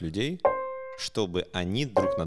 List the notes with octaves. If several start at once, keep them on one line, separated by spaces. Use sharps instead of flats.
C5
C5
C#5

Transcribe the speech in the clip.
людей, чтобы они друг на